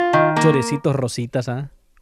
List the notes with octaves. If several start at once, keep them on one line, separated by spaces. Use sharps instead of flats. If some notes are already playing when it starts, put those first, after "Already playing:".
Already playing: F4
D#3
A#3